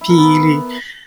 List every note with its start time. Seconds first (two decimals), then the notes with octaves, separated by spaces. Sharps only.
0.01 E4
0.09 A#4
0.18 B3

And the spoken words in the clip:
puis les,